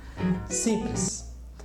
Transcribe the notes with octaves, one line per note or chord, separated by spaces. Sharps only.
D#3 E3 F#3 G#4
G#2
E4 F#4 B4
A5
B3
C3 E3 F#3